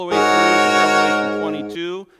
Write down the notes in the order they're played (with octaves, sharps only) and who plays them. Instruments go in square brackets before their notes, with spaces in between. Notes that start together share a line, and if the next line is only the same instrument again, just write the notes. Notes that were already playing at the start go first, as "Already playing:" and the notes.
[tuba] G#2 [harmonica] F#4 A#4 C#5 [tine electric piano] G#4